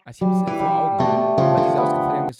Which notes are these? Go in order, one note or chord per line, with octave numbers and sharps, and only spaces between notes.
F#3 G3
E3
G3
B2 A3
C#3 F3
D3
B3